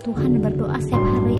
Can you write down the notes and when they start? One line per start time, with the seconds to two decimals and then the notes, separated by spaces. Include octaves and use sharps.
0.14 F#1 E2 D3 F#3
0.92 A1 G2 F#3 C6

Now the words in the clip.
Tuhan dan berdoa setiap hari